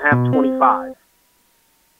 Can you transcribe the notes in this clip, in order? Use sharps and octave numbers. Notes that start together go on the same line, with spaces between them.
B2
C4